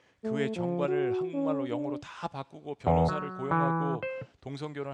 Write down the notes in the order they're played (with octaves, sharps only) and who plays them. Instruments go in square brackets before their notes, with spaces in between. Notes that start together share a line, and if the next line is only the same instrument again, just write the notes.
[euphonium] A3
F3
F#4
C#4
D4
[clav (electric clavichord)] E2
F#3
E3
C5